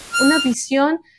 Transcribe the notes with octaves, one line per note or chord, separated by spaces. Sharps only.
F6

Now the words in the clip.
una visión